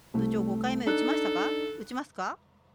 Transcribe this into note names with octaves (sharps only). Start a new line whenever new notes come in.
C2 A3
D4 D#4 A4 F#6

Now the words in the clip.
部長5回目打ちましたか？打ちますか？